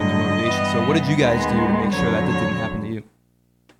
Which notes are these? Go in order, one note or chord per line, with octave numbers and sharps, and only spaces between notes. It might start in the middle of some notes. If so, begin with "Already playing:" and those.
Already playing: G2 D3 F#3 D#5
G2 E3 G3 B3
D#2 D#3 G#3 B3
F2 D3 F#3 C#5
C#5